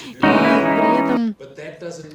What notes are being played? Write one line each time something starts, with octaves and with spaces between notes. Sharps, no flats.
E3 G#3 C#4 D#4 F#4
E4
D#4